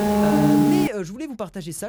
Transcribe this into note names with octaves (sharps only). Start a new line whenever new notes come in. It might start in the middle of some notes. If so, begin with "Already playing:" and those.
Already playing: D#2 G#3
D3